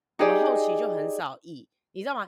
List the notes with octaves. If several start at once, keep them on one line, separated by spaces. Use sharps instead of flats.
D#4 G4 G#4 D5